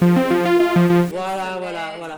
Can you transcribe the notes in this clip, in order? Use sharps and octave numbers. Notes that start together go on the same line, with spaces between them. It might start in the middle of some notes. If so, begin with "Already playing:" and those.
F3
C4
F3
F4
F4
F3
F3